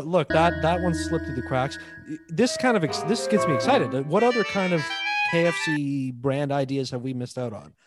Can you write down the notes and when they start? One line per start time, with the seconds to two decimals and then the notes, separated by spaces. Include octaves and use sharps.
0.30 E2 D#4 E4 F#6 G#6 A#6
2.47 D#5
2.88 G#3 A#3 B3 G4 G#4
3.17 C5
3.36 A#2 E4 E5 C#6
3.63 C4 E4 G4 D5
4.19 G4
4.30 D5
4.44 A4
4.58 A#4
4.77 E4
4.90 G5
5.05 G#5
5.29 B5
5.44 G4
5.60 A5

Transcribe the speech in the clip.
Look, that that one slipped through the cracks. This kind of ex- this gets me excited. What other kind of KFC brand ideas have we missed out on?